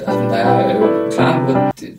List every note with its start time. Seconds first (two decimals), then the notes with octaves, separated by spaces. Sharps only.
0.07 G3 D4 G4 B4
0.44 G3 C4 E4 G4 B4
0.81 A3 E4 B4 D5
1.18 C3 F3 B3
1.54 C3 G3 D4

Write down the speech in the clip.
Äh, also von daher, äh, klar wird